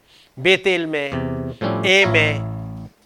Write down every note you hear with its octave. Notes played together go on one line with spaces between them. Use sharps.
E2 C3
A2 F3 G3 C#4 D4 E4
A1 E4 C#5 E5 F5 A#5